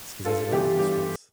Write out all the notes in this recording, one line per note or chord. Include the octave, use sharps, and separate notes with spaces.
G2 F4 A4
E3 G3 B3 G4
G2 G4